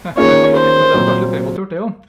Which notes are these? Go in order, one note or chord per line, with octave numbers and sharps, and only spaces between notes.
D#3 A#3 C#4 F4 G#4 C#5
C5
A#2 F#3 C4